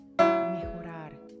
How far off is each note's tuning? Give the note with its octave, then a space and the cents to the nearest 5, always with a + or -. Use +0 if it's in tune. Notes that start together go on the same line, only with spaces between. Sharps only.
F#3 +35 E4 +30